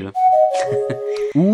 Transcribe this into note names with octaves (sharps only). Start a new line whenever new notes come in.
F#5
D#5
C#5
G#4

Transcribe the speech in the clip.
là. Ou